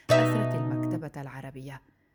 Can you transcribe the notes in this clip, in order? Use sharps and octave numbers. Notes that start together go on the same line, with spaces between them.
B2 D#4 E5